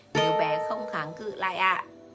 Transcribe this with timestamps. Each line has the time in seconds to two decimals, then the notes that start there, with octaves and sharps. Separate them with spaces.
0.15 A4 A#4 D#5